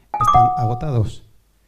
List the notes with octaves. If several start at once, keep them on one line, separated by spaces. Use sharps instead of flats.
G#5
D#6
D6
F#5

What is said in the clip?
están agotados.